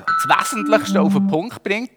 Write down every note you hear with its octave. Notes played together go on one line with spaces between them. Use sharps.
E6 F#6
D4
G3